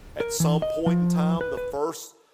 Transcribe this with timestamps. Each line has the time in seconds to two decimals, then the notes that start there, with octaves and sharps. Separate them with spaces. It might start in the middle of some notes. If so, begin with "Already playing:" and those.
0.20 A#4
0.40 E3
0.62 D#5
0.86 F3
1.41 B4
1.57 B4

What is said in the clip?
At some point in time, the first